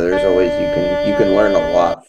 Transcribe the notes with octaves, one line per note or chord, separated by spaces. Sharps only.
D4